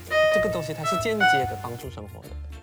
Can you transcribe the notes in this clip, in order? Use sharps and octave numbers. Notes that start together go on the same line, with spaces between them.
D#5
E5
F#5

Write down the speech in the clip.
这个东西它是间接的帮助生活的，